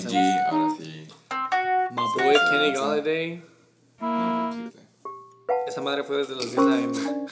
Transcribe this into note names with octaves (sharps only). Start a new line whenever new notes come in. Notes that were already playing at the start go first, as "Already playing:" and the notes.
F#5
D#4
C4
F#4
C6
F#4
F5
A#3 E4
G4
B4 F5 F#5 A5
C#4 A#4 C5 C6 C#6
D4 D5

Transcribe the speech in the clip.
G, ahora sí. My Se boy Kenny. Galladay. 1.7. Esa madre fue desde las 10 a.m.